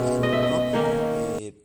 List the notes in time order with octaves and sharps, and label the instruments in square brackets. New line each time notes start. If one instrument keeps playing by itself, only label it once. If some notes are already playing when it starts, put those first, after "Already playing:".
Already playing: [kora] B2 G#3 C#4 E5
D#5
E5
D#5
D#3 A#3 C#4